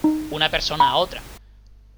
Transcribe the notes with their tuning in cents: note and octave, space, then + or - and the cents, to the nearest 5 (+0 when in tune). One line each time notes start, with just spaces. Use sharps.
D#4 -10
B5 -30